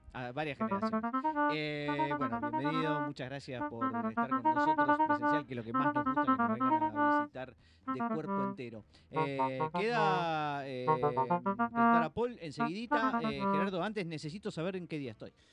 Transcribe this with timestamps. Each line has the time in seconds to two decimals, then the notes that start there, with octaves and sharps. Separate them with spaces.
0.60 A3
0.71 G3
0.82 A3
0.92 A3
1.03 A#3
1.13 C4
1.24 D#4
1.34 D4
1.88 D4
1.98 D#4
2.10 D4
2.20 C4
2.31 A#3
2.42 D4
2.52 D#4
2.63 D4
2.72 C4
2.82 D4
3.60 D4
3.81 C4
3.93 A#3
4.02 A3
4.17 A#3
4.31 C4
4.45 D#4
4.55 D4
4.66 D#4
4.77 D4
4.88 D4
4.99 D#4
5.09 D4
5.20 D4
5.74 C4
5.84 D4
5.95 D4
6.06 C4
6.16 D4
6.27 C4
6.39 A#3
6.48 A3
6.60 C4
6.70 D#4
6.81 D#4
6.91 D4
7.87 C4
7.99 A#3
8.09 A3
8.20 G3
9.16 D#3
9.38 C3
9.60 D#3
9.74 F3
9.88 D#3
10.87 D#3
11.02 D3
11.16 C3
11.30 F3
11.45 G3
11.59 A#3
11.73 A#3
12.60 A#3
12.91 D4
13.02 C4
13.12 A#3
13.23 A3
13.34 G3